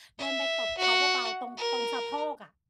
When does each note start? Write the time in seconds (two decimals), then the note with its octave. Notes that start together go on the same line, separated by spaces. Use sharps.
0.18 E5
0.78 F#4 F#5
1.57 A#4